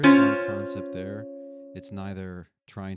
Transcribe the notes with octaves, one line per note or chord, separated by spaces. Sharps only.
C#4 F4 C5 C#5